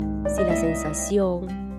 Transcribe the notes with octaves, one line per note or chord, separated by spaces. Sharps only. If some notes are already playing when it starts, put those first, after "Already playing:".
Already playing: G#2 D#3
D5
D#5
E4 E5